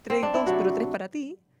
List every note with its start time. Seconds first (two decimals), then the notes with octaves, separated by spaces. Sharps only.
0.10 C4
0.23 D4
0.34 E4
0.46 C3 F#3 A3 F#4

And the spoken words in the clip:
3-2, pero 3 para ti,